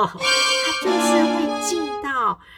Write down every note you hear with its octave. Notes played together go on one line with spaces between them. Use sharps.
C5 C#6 D6 F6 G6
A#3 D4 E4 F4 D5 G#5
G#4 G#5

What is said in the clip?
它就是会进到